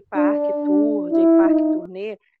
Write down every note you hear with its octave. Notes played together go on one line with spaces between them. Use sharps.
D4
E4
D#4